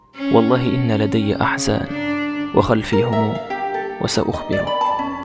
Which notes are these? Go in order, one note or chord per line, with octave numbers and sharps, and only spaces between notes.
C#4
C#4
C#3
D4
A#4
E5
F5
G4
A4
D#4
D#5
D5
B5
A5
C#4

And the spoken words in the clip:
والله إن لدي أحزان. وخلفي هموم وسأخبرك.